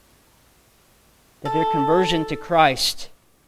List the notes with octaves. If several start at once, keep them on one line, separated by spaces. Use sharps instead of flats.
A4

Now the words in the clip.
that their conversion to Christ